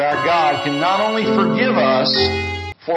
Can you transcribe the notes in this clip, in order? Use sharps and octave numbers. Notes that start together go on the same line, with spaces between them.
F4 C#5 C6 F#6 G#6
C3 A3
F2 G4 G#4 G#5 A#6